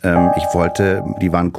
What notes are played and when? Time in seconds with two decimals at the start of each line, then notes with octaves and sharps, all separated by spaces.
0.16 D5 D#5 G5 G#5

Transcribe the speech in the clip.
ähm, ich wollte, die waren